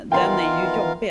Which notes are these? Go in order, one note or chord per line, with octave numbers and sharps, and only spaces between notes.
D#3 E3 B3 F4 A#4 F5 G5 C6